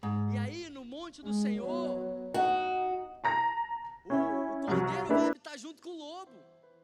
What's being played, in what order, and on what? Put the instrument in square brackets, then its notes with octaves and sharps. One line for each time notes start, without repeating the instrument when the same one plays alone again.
[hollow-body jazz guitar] G#2
[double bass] G#3
F#3 B3
[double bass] D#4 [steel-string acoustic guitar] F#4
[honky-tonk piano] A5 A#5 A#6
C#4 E4
C2 F#3
A#3 D4 E4 B4